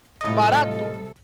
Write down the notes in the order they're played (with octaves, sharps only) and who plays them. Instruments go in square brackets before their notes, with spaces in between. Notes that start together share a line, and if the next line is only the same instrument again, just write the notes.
[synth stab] A2 D#5 [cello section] C3 G3 A4 [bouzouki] D#4 F4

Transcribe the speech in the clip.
barato,